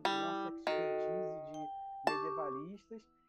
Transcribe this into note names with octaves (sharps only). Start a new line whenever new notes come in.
G3 E4
D#3 F#4 A4
G5
G4 A5 C#6 D6